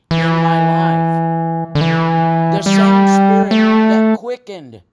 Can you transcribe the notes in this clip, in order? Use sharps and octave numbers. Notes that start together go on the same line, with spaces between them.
E3
D3
E3
G3
A3